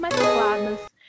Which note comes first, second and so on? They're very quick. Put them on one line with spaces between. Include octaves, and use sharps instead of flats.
C#5 A4 B4 G#4 D#5